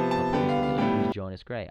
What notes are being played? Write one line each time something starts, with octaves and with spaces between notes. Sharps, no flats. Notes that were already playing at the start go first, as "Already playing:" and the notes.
Already playing: C3 F3 B3 A5
A5
D3 G3 B3 G5
F5
F5
A2 G3 B3 G5